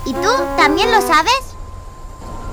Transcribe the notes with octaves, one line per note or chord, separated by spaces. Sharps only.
C#4 F4
F4
G4
B3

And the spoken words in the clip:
¿Y tú también lo sabes?